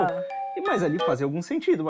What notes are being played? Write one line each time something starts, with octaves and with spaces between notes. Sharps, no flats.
C#5
G5
D#6 A6
B4 D#5 G#5 D6 G7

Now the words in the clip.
Ah. E, mas ali fazia algum sentido.